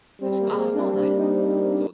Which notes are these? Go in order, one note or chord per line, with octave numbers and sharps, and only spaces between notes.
G3 C4
C4
A#3
G#3
A#3
D4
G3 C4
D4
D#4